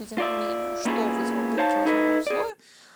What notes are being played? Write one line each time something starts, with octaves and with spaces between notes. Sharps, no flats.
F4 D5 E5
A#3 B3 C#4 E4 F4 G#4
D#4 C5 C#5 F5 A5
D#4 E4 A4 B4 D#5
G#4 D5